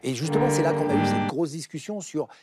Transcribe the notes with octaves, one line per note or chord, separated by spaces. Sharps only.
D3 G3 A#3
G#2 G3 A#3 D4 G4